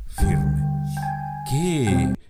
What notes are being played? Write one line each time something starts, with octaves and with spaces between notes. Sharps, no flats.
D#2 D3 G3 G5
G5
G#5
B2 G3 C4 G5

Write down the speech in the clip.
firme. ¡Qué,